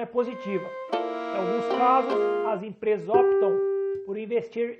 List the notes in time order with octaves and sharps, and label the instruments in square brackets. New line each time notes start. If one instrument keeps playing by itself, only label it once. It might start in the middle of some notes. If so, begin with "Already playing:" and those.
[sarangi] C5
[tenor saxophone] A#3 [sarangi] E4 [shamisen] F4 A4 D5 [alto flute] A#4
[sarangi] C4 [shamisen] G4 B5
[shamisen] G#3 A#4 C5 [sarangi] F4 [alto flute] G#4
[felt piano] G4